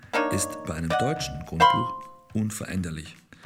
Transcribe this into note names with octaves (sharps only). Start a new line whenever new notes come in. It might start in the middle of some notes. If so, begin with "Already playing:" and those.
A#3 D4 D#4 C#5
D5 D#5 F#5
C5 F5 B5 C6